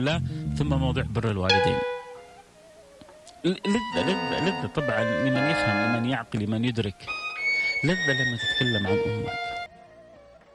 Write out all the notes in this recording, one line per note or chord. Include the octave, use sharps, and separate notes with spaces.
F1
D#3
D2
D#2
D1
B4 G#5
B5
F2 B3 A#5
D5
C5
G#2 F5 G#5
D#6
C#7
A#6
A6
A#4
F5